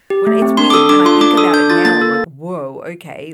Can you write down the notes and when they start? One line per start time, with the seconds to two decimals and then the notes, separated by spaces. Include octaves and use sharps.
0.10 G4
0.27 A3
0.42 C4
0.57 D4 C6
0.70 D6
0.73 A4 D#6
0.89 D4 D6
1.05 F4 C6
1.21 D4 D6
1.37 A4 D#6
1.53 D4 G6
1.70 F4 A6
1.85 A#3 A6
2.01 A4